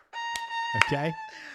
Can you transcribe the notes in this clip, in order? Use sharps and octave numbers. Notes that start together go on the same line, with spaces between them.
A#5
A#5
A5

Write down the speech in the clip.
okay.